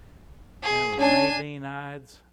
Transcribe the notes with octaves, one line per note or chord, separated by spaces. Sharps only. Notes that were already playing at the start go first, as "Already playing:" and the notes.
G#4
C#4 D4 G#5